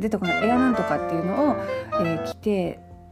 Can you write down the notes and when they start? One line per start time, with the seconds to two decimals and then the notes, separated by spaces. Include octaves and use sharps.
0.24 E2 F5
0.41 E5
0.49 E2
0.56 D#5
0.72 A3 D5
0.96 F3
1.20 G3
1.45 A2
1.68 A2 C5
1.92 A2 D#5
2.04 E5
2.17 B3 E5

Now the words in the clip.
出てこない。エアなんとかっていうのを、えー、着て